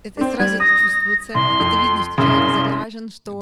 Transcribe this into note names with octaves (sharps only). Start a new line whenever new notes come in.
C4 D4
G3 G#6
D#6 A#6
C2 C6
F2
C2 F#2 C#3 C6